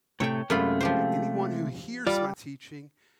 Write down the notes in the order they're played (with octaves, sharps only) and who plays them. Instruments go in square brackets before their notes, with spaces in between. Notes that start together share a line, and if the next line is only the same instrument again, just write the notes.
[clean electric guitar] A2 C3 A3 [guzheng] C#5 G5
[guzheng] F#2 F4 B5 [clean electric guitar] C3 G#3 A3
[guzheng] F3 G4 C5
[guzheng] G3 [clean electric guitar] F4 D5